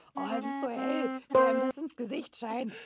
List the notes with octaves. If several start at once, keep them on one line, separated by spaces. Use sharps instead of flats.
C#4
C4
C#4
C4
C#4
C4 C5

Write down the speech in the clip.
oh, es ist so hell, wie einem das ins Gesicht scheint.